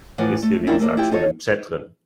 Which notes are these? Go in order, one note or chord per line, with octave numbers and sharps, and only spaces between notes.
A2 E3 F3 D5 F5 F#5
A3
C#4 D4 E4 F#4 A#4 G5
A3 A#3 D5
E4 F4 G4 G5
D#4 F4 F#4 A4 C#5